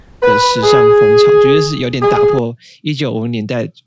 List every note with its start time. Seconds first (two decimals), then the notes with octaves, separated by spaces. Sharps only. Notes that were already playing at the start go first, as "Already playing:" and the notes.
0.22 B4
0.63 G#4
2.02 G#4